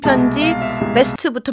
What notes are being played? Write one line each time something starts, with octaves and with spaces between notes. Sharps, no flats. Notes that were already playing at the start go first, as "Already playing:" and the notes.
C2 B2 G#3 A5
F5
E5
C2 B2 G#3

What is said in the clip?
편지 베스트부터